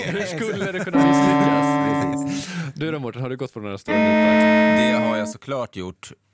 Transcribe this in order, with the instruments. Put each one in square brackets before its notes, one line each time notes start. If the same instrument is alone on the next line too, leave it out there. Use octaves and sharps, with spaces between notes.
[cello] D3 [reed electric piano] C#4
[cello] A3 D#4